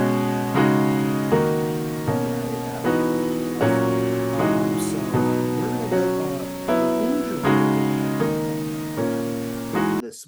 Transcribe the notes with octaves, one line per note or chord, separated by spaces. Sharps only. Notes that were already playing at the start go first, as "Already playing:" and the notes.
Already playing: B2 G#3 C#4 F#4
C#3 G#3 D#4 F#4
D#3 A#3 D#4 F#4
B2 A#3 C#4
E3 B3 D#4 F#4
A#2 F#3 C#4 F#4
E3 G#3 D#4 F#4
B2 F#3 B3 D#4
F#3 C#4 F#4
F#3 B3 E4
C#3 G#3 D#4 F#4
D#3 A#3 D#4
A#2 A#3 C#4
E3 G#3 D#4 F#4